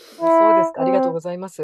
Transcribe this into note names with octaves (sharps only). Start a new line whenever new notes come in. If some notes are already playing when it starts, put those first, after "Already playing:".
E4
C4